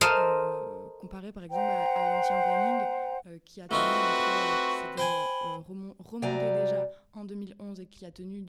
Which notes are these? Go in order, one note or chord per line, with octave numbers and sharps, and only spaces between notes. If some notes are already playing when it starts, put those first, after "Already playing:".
A4 A#4 C5 D#5 F5 C6
C5 F#5 G5 A#5
A3 C4 D#4 F4 F#4 B4 C#6
C5 G5 G#5 B5
C3 F#3 G3 D5 G#5 A#5